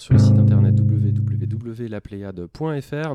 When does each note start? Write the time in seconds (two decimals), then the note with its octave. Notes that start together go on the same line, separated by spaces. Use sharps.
0.11 G#2 C3